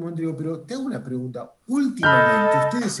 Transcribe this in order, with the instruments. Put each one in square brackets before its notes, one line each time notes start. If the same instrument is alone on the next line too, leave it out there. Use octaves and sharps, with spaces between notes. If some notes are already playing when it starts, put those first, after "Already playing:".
[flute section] A4 D#5 [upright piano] B5 F6 G6